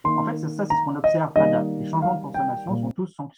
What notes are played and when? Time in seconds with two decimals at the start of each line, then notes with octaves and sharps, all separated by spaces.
0.04 D#3 A#3 C6
0.70 A#5
1.04 D#5
1.36 D#3 G3 A#3 D#5
2.02 F5
2.34 G5
2.68 A#2 G3 A#3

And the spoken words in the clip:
En fait, ça, c'est ce qu'on observe à date. Les changements de consommation sont tous